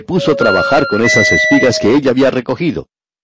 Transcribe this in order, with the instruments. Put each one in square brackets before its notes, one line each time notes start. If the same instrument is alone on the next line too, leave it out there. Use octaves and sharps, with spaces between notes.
[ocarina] C#5
[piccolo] F6
[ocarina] D#5 [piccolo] B6